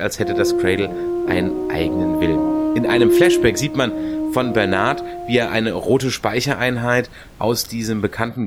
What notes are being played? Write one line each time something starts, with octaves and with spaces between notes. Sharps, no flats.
F#2 F3 A#3 F4
F2 D#3 F#3 F4
D#2 C#3 F#3 B3 D#4 F#4
G#2 D#3 F#3 B3 D#4
D#2 C#3 F3
C#3 G#3 D#4 F4
A#2 G#3 C#4 D#4
G#2 F#3 C#4 D#4
G#2 F3 A#3 D#4 F4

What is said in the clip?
als hätte das Cradle einen eigenen Willen. In einem Flashback sieht man von Bernard, wie er eine rote Speichereinheit aus diesem bekannten